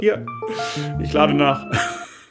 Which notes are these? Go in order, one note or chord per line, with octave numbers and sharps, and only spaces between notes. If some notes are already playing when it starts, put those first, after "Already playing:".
A#2
D6
A4
F5
D3
D2
G#3
F4
E6
F5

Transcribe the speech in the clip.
hier. Ich lade nach.